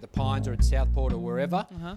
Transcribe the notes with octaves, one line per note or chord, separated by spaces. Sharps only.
G#1
A#1
F3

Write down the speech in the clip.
the Pines or at Southport or wherever.